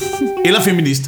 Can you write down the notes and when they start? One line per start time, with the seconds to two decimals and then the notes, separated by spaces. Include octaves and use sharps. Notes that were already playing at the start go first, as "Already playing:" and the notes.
Already playing: F#4 G4 G5
0.13 G4
0.37 F#4
0.60 F#4